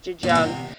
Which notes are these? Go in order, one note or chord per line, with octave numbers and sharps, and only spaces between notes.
A#2
B2
C3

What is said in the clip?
Jajunk,